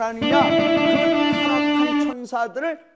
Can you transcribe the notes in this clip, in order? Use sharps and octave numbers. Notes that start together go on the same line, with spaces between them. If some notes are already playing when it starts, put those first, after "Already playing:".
D4
E4
D4
E4
D4
E4
D4
E4
D4
E4
D4
D4